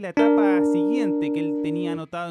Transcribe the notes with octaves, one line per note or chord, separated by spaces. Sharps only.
D4 A#4